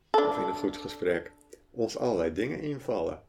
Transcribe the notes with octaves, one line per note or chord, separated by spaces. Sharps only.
D4 A4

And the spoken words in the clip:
of in een goed gesprek ons allerlei dingen invallen.